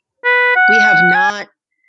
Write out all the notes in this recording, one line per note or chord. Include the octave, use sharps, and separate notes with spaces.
B4
F#5
G#5